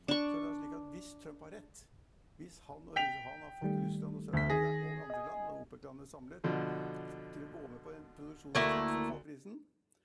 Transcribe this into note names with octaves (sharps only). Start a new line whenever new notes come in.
D4 C#6
G5 B6 F7
D#3 G3 A3
D2 B6
D#3 G#4 A#6
D#5 G#5
B2 D3 F3
D2 A3 A#3 E4 C#6